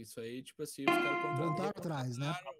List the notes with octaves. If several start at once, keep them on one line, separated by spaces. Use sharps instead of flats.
F4